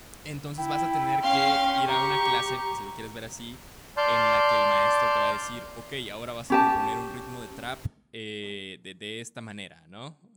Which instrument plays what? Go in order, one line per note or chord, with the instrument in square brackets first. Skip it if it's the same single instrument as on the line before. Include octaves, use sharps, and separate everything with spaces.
[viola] E4 [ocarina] G5
[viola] C#4 [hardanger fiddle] F5 C6
[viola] G4 [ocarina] A#5 [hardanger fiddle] C#6
[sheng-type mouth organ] D5 A5 C6 F6 G6
[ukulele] C#4 G4 A5